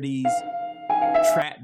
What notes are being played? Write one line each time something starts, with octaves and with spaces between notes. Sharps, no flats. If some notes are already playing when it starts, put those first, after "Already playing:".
F5
G#5
F5
E5